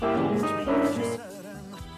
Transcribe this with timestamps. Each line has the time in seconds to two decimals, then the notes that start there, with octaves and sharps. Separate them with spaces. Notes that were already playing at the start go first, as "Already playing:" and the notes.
0.02 A#3 E4 G4
0.15 A#2 C#3 E3 G3
0.30 A#2 G#3
0.43 D#4 D#5
0.67 C#4 D4 E4 A#4
0.96 A#2 A#3